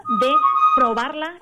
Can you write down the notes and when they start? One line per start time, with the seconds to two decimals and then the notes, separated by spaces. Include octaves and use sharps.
0.07 D#6
0.19 D#6
0.30 D#6
0.42 C#6
0.53 D#6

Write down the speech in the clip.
de probarla